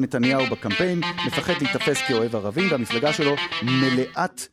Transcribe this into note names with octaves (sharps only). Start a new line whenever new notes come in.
A#3
C4
A3
F3
F3
E3
F3
G3
A3
C4
A#3
A#3
A3
A3
F3
E3
E3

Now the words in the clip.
נתניהו בקמפיין, מפחד להיתפס כאוהב ערבים, והמפלגה שלו מלאת